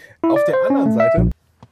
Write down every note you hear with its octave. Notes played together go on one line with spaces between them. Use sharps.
E4
D5
C5
C#4
A3
E5
A#1